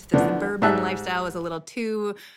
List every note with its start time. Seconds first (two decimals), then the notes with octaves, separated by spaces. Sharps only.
0.14 D3 E3 F3 A3 B3 D4
0.62 G#2 G3 G#4 E5 A5 F#6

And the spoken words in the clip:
The suburban lifestyle was a little too